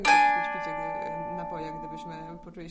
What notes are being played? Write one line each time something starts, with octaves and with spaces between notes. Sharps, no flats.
D4 G#5